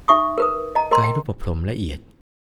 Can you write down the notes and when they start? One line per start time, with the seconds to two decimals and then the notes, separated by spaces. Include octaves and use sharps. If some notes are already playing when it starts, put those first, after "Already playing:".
0.08 D#4 E5 C#6 D#6
0.38 A#4 B4 D#6
0.75 D#5 A#5
0.91 A#4 D#5 A#5 C6
1.04 G5